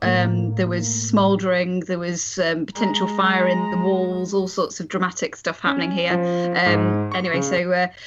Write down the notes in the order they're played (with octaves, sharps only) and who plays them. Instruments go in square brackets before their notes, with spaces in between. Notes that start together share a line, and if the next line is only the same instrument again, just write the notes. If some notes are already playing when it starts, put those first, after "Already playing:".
[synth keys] A2 A#3
[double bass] G#3 [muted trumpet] A#5
[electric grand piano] C#4
F3
G#2
C#6
C#3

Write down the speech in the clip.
Um, there was smouldering. There was um, potential fire in the walls. All sorts of dramatic stuff happening here. Um, anyway, so uh,